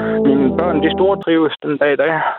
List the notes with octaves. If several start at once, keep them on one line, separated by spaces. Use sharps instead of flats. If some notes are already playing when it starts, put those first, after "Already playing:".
Already playing: A1 A2 E3 A3
E2 E3 G3